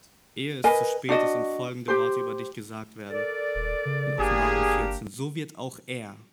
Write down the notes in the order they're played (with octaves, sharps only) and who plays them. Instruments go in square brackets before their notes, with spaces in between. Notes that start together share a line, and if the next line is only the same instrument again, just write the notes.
[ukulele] A#4 B4 D#5 G#5
D4 F#4 D#5
G4 C5
[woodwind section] A4 A#4 D5
[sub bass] D#1
C#3
[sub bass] G1 [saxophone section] A#3 D4 G4 [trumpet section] G#4